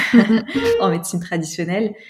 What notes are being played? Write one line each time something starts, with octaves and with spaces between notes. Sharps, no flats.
A#4